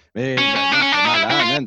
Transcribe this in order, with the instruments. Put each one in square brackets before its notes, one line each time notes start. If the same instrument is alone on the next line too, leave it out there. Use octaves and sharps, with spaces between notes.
[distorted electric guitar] C#4
C#4
D4
C#4
D4
D#4
E4
E4
F4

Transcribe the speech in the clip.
Mais non, c'était malade, man.